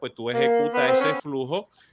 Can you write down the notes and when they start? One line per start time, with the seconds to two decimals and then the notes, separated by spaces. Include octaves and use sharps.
0.34 A#3
0.74 B3
0.87 C4
1.00 C#4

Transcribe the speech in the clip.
pues tú ejecutas ese flujo